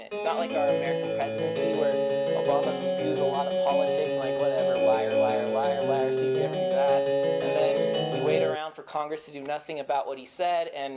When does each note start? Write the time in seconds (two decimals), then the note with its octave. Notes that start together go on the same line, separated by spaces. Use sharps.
0.12 G#3
0.25 A3
0.38 C4
0.50 A2 C#4
0.68 E3
0.85 E3
1.04 A2
1.21 A2
1.38 E3
1.56 C#3 A3
1.74 C#3
1.92 C#3
2.10 C#3
2.27 E3
2.45 C#3
2.63 F#3 C4
2.80 F#3
2.99 C3
3.16 F#3
3.34 F#3
3.51 F#3
3.69 F#3 C#4
3.87 C#3
4.05 C#3
4.22 C#3
4.40 C#3
4.58 F#3
4.75 A2 C#4
4.93 A2 A3
5.10 A2 C#4
5.28 A2 A3
5.47 A2
5.64 F#3
5.81 C3
5.99 C3
6.17 C3
6.35 D#3
6.53 F#3
6.71 F#3
6.88 C#3
7.06 C#3
7.23 E3
7.41 C#3 G#3
7.59 C#3
7.68 A3
7.76 E3
7.94 D#3 F#4
8.12 C3
8.30 F#3